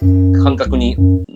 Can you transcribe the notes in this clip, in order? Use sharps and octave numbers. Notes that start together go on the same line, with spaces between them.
F#2
C2
F#2